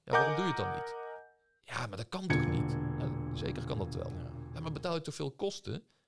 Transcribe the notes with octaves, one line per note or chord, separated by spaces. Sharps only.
A#4 D#5 F#5 G#5 D6 G6
E1 A#2 D3 G#6 C#7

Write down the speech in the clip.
Ja, waarom doe je het dan niet? Ja, maar dat kan toch niet? Ja, dat- zeker kan dat wel. Ja. Ja, maar betaal je toch veel kosten?